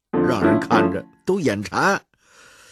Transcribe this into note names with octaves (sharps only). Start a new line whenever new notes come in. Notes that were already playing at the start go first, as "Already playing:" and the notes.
F2 D3 F3
D3 F3 A3 C#4 E4
D3 F3 A3 C#4 E4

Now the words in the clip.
让人看着都眼馋。